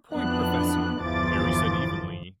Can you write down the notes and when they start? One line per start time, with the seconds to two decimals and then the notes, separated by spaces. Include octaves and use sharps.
0.12 F2 E3 B3 D4 F#6
0.99 G1 E2 E3 F3 D6 A6